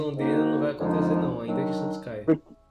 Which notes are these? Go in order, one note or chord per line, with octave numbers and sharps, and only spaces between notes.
G#2 D#3 A#3 D#4 F#4
F2 D3 F3 G#3 D#4
D#3 F#3 D4